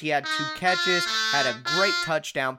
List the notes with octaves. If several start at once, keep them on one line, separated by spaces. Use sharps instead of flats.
D#4
F4
A3
F4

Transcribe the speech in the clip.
He had two catches, had a great touchdown